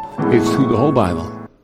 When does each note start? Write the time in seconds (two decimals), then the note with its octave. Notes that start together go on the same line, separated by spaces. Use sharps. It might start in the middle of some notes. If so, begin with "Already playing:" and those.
Already playing: A5
0.18 A2 E3 G#3 B3
0.46 C#6